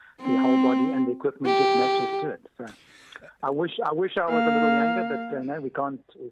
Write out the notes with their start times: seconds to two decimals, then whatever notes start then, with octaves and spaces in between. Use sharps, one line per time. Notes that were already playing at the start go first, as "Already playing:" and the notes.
0.21 C4
1.45 G4
4.28 A#3 F5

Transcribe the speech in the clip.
their whole body and the equipment just matches to it. So I wish I wish I was a little younger, but uh, no, we can't we